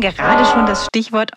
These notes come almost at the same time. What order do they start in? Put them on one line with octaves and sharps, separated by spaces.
G#3 B3 C#4 D4